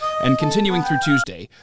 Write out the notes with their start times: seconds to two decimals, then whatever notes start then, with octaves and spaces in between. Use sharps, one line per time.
0.02 D#5
0.41 A4
0.69 B3
0.83 G5
1.02 F5